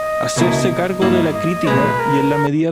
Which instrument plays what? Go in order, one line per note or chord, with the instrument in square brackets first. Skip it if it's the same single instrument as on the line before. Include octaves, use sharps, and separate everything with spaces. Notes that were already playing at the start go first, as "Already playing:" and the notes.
Already playing: [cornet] D#5
[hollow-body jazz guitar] C#2 B2 A#3 E4 [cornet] D#5
[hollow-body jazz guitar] G2 G3 A#3 E4
[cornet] D#5
[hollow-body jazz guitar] B1 A#2 G#3 [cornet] B4
[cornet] A#4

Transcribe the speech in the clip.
hacerse cargo de la crítica y en la medida